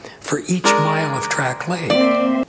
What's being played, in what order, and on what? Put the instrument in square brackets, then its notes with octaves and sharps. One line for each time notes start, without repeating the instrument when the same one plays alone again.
[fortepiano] G#3 D4 A#4
[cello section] A#3 C4 E5 [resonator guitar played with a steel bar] D5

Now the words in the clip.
for each mile of track laid.